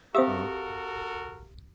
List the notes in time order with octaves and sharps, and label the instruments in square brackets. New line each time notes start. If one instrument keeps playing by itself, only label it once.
[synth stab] C4 E5 [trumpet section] F#4 A4 A#4 [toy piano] G4 F5 D#6